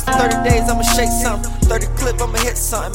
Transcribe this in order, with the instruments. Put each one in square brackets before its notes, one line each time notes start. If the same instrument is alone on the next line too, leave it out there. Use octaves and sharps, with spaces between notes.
[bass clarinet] A#3 [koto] C4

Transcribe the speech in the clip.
Mr. 30 days, I'ma shake something. 30 clip, I'ma hit something.